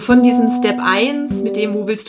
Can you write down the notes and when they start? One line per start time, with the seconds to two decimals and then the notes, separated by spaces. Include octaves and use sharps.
0.10 B3
1.31 G3